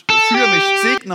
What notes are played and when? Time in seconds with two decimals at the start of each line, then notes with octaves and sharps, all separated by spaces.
0.10 A4
0.34 G4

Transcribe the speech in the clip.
für mich, segne